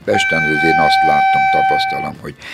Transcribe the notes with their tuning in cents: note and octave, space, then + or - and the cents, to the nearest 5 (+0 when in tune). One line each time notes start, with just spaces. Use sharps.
G5 -25